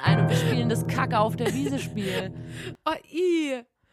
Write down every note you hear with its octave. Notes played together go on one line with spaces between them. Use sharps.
E1 A#2 D#3 G4 G5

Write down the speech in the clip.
ein und wir spielen das Kacke auf der Wiese Spiel. Oh, i.